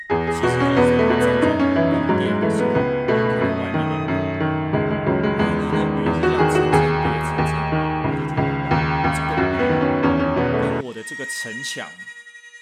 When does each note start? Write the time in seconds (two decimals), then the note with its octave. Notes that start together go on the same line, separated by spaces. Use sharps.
0.10 E2 G#4
0.27 G#4
0.43 B2 F#4
0.60 C#4
0.77 E2 B3
0.99 A3
1.10 B2
1.21 B3
1.42 F#2 D#4
1.59 C#4
1.76 E3 E4
1.92 D#4
2.09 G#2 F#3
2.25 G#3
2.42 E3 A3
2.59 B3
2.75 C#2 B3
3.08 B2 A3
3.41 F#2
3.74 D#3
4.08 F#2
4.40 D#3
4.73 C#2 G#3
4.91 G#3
5.06 C#2 F#3
5.23 G#3
5.39 E2 G#3
5.72 D#3 G#3
6.06 E2
6.23 F#4
6.38 D#3 G#4
6.55 F#4
6.72 D#2 G#4
7.05 D#2
7.38 D#2
7.72 D#3
8.04 C#2
8.37 C#2
8.71 D#2
9.04 D#2
9.37 F#2 F#4
9.59 B3
9.70 D#3
9.81 C#4
10.03 E2 C#4
10.19 C#4
10.36 B2 B3
10.53 A3